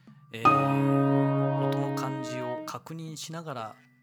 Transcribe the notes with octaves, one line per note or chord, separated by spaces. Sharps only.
C#3 D#4 D#6